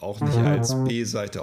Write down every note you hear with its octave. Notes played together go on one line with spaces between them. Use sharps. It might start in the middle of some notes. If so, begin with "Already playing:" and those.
D3
A#2
D3
A#2
C3